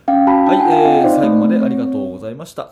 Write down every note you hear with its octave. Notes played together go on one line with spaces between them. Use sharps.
C#4 F5 G5
F#4 A5 B5
D4 G5 A5
F#5 G#5
F4
F5 G5
C4 D#5 F5
D#4 C5 D5
A3
C4
C4 C#5